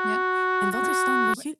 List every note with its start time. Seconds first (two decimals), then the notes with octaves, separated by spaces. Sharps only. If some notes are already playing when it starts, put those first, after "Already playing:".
Already playing: F#4
0.72 F#4